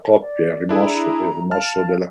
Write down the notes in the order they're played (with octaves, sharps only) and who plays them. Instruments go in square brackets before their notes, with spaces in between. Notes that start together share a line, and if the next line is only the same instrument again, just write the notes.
[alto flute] A#4
D5
[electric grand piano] D4 E4 G#4 [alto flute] A4
[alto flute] A#5
[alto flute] F5 [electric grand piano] A5 F6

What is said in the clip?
coppia, il rimosso, il rimosso della